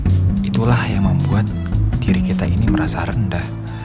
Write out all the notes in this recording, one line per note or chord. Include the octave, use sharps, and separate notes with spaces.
F#2
G3
B3
C#3
G#2
F2
G#1
B2
F#3
F2
D#4